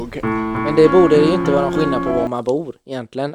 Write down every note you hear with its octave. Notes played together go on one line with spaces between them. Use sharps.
A2
A2
C#4
F3
F3
C#4
E4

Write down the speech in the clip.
okej. Men det borde ju inte vara någon skillnad på var man bor egentligen.